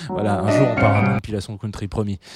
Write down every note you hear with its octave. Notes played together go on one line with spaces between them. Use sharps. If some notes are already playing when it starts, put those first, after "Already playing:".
F#3
D4 D#5 E5
G#2 C#3 C5 F#5 C#7
B2 G3 D7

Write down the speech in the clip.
Voilà, un jour on parlera de compilation country, promis,